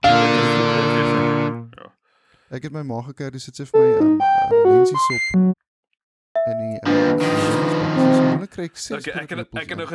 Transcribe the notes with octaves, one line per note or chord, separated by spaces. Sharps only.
A#2 D3 D4 F5
A4
D#4
G5
A#4
F#4
C6
C7
F#3
E5
D#2 F3 D4 B4
D#3 F3
C4